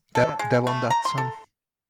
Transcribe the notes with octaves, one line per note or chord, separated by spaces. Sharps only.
A4
G#3
A3
A#5
C6
A4